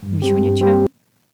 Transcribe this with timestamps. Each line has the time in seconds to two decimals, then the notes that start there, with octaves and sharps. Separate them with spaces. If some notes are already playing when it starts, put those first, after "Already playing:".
0.03 G2
0.22 G3 C4 G4
0.40 G2
0.60 G3 C4 G4